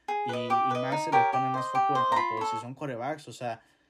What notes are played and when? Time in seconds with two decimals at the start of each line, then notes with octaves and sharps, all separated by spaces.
0.08 G#4
0.29 B4 D#5
0.50 G4 D6
0.71 B4 D#5
0.92 D#4
1.12 G4 A#4 C#5
1.33 G4
1.54 C5 D#5
1.75 G4
1.95 C5 D#5
2.12 A#5
2.16 F4 B5
2.37 A4 C#5